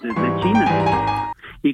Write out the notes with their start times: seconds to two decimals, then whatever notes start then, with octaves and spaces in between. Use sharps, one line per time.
0.10 C6
0.16 G#2 E3 G3 C#6
0.41 G#1 A#5
0.55 G5
0.66 G#2 E3 G3 G#5
0.80 A#5
0.86 G#5
0.92 G#1 A#5
1.07 G#5
1.17 A#5